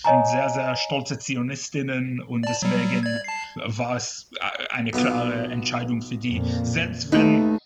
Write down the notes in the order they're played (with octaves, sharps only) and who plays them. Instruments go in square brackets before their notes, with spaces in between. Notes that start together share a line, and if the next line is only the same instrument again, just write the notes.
[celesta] C#5 D#5 G#5 A#5
[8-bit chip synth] D5 A5
F#3 G3
D5 G#6
A5 C7
[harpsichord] B1 B3 F4
[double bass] F2 A#2
[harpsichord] D#2 B4 [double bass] A3 [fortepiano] D#4